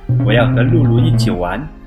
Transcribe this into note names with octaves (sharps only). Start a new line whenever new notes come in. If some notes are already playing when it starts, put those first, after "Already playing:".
B2 D4
B2 C#4
D4
B2 C4
B2
A#2
A#2
A#2 B3
A#2 A3